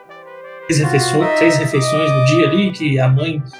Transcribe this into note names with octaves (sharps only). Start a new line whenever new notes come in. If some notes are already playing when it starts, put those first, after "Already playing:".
C5
F4 F#4
D#4 D#5 E5
D#5 D6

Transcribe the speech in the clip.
três refeições, três refeições no dia ali, que a mãe